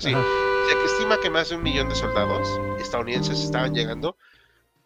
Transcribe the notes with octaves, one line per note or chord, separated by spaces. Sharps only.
G4 B4
A1 C4 C5
G2
D#3 G3 D4